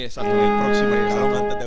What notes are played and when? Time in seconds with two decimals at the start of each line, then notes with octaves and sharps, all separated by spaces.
0.21 G#3 G#4